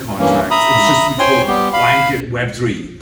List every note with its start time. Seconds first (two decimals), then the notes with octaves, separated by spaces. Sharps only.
0.19 G2 E3 A#3 C#4
0.51 E5 A#5 B5 D#6
1.19 C5 C#5 G5 G#5 C6
1.47 G3 B3 G4
1.73 F5 B5